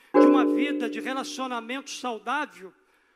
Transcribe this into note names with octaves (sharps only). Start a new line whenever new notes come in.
D4 F#4 G#4 A#4 C5 D5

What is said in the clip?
de uma vida de relacionamento saudável